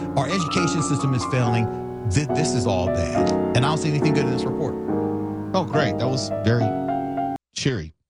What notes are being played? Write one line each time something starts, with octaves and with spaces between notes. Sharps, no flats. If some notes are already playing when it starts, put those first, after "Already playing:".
Already playing: F#2 D3 F3
D6
D#6
E6
F#2 D3 F3 D#6 F6
D6 E6
C#6 D#6
C6 D6
E2 B2 F#3 F#5 G#5
E2 B2 F#3 E5 F#5
D5 E5
F#2 D#3 F#3 A3 D#5 F5
F#2 D#3 F#3 A3
G#2 D#3 G3 A#3
G#2 D#3 G3 A#3 D#5 F5
D5 E5
D5 E5
C#3 F#3 A#3 E5 F#5
F5 G5
F5 G5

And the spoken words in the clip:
our education system is failing. Th- this is all bad. And I don't see anything good in this report. Oh, great. That was very cheery,